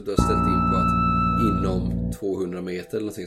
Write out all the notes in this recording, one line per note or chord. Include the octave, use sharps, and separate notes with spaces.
A#1 F#2 E6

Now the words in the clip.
Du har ställt in på att inom 200 meter eller någonting.